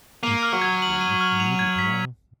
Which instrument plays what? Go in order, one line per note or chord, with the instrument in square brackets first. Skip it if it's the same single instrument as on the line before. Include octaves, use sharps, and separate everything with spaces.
[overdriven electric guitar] A#3 [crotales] D#7
[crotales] F6
[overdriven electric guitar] F#3
[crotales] G#6
F#7
D#7
F6
F7
G#6
B6